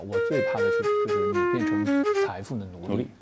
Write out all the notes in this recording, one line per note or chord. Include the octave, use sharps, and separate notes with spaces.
A#4
C5
A#4
G#4
G#4
F4
D#4
C#4
G#4
G4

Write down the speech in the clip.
我最怕的就就是你变成财富的奴隶。